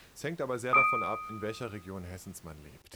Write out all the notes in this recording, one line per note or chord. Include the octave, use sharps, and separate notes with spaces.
D#6 D7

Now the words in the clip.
Es hängt aber sehr davon ab, in welcher Region Hessens man lebt.